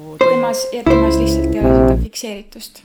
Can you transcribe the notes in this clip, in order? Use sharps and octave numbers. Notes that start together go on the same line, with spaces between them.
C5
C#2 E4 C5
A#1 C3